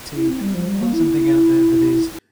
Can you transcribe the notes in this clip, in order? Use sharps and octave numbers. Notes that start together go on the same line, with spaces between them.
E4
C4
G3
F3
G3
A#3
E4
E4
E4